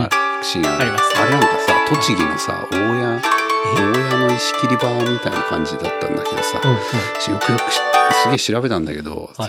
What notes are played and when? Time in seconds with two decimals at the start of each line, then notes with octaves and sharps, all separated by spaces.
0.11 C#4 G4 D6
0.63 C#4 G4 E5
0.81 F#5
0.98 D5
1.10 D5
1.15 C#4 E4 A4 E5
1.32 B5
1.42 A5
1.67 C#4 E4 A4 B5
1.94 C#6
2.19 C#4 G4
2.72 C#4 G4
3.23 A3 E4 A4 D6
3.31 C#6
3.38 D6
3.50 C#6
3.76 A3 E4 A4 D6
3.94 E5
4.11 D5
4.29 D4 A4 E5
4.54 D5
4.80 D4 B4
4.84 A4
5.00 C#5
5.06 B4
5.32 A3 D4 G4
5.84 A3 D4 G4
6.25 A4
6.37 D4 A4 B4
6.62 B4
6.88 A4
6.94 D4
7.15 E5
7.41 B3 F#4 A4 F#5
7.58 G5
7.76 D5
7.93 B3 F#4 A4 G5
8.11 B5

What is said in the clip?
あ福祉あるありますあれなんかさ、栃木のさ、大家、大家の石切り場みたいな感じだったんだけどさ、うんうん。よくよくしすげえ調べたんだけど、はい。